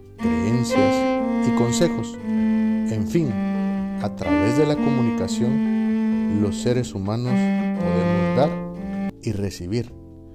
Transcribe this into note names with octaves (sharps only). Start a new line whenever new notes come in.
A#3
C4
A#3
A3
G3
D4
A#3
A3
G3
F3
G3